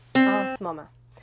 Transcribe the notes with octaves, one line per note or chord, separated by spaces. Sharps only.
C4